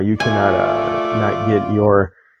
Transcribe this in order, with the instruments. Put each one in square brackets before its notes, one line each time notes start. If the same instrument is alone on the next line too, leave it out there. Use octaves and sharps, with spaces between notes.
[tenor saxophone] A3 [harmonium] F4 [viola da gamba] D5 [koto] G#5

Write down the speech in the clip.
you cannot, uh, not get your